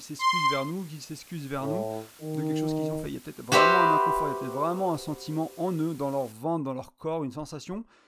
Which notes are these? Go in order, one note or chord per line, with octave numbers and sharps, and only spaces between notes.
C6
A2
D#3
F#4 G4 B4 C5 E5